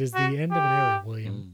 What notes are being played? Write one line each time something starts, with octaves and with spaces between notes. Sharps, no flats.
F#4
G4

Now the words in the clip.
is the end of an era, William.